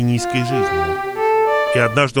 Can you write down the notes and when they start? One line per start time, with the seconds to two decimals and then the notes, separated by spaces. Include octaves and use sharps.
0.18 F4
0.51 G4
1.16 A4
1.48 D5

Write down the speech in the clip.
низкой жизнью. И однажды